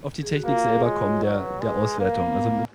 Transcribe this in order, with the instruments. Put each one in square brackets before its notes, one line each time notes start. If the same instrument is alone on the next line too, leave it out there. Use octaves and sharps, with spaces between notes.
[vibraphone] G#4
F#4
[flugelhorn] A#3 [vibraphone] F4
[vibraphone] G#4
C#5
[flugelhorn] G#3 [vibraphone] D#5
[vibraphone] C#5
[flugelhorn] F#3 [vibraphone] B4
[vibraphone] B4
[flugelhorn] G#3 [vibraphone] B4
[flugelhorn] A#3 [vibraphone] A#4
[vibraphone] B3
B3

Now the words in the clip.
auf die Technik selber kommen, der, der Auswertung. Also mit,